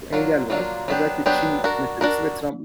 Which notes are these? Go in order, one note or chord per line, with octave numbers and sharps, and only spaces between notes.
F#3 A#3 D4 F4
F#3 A#3 D4 F4
F#3 B3 D4 G4
F#3 B3 D4 G4
D4 F#4 A#4
D4 F#4 A#4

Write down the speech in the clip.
engel var. Özellikle Çin meselesi ve Trump